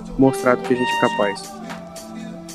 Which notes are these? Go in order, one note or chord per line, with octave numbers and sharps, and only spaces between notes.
G4
A#5